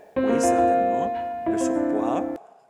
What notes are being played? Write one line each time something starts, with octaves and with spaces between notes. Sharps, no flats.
C4
A#3
F4
F4
E4
C4
D4